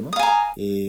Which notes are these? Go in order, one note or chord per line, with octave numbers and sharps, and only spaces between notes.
F5 G#5 A#5 D#6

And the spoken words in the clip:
¿no? Eh,